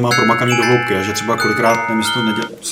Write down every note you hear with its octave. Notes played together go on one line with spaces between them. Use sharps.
E6 F#6 G#6 C7 C#7 F7
G#5 D7 E7 F#7
G6 A6 C7
D#6 F#6 C#7
A#5 C7
F6 G7